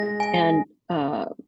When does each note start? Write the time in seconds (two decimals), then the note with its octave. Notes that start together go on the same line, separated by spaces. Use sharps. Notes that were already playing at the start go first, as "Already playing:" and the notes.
Already playing: G#3 A#6
0.20 G#5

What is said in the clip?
and uh,